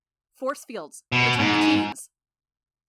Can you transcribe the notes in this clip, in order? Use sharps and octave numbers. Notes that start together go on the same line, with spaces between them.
B2
G#2